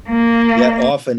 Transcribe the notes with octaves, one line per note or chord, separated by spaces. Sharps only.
A#3